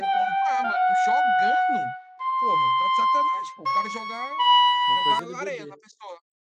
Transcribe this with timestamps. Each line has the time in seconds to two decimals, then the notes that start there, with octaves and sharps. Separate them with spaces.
0.02 G5
0.13 F#5
0.25 G5
0.64 F5
0.74 F#5
2.20 C6
3.66 C#6
4.39 B5